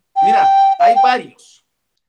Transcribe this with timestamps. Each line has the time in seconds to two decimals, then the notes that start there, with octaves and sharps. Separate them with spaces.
0.16 G5
0.80 F5
0.95 G5